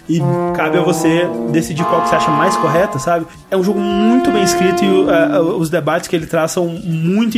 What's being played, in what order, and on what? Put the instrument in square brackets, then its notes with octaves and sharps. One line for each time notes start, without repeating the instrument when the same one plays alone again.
[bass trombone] F3
D#3
E3
A#2
[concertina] A3 A#3 F4 G#4
[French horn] F4
[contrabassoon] E1
D3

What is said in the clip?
E cabe a você decidir qual que você acha mais correta, sabe? É um jogo muito bem escrito e uh, os debates que ele traz são muito